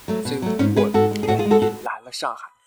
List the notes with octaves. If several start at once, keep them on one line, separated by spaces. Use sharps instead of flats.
F#3 A3
B2
F#3 A3
G#2 C#4
G#3 G#4 B4
G#2 F#4 A4
G#3
G#4
A2 F#4 A4
F4 G#4
G#3
F#4 A4
A2 F#4 A4